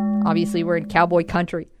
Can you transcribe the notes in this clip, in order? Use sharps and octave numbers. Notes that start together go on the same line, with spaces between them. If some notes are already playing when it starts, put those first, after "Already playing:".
Already playing: G#3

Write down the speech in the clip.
obviously we're in cowboy country.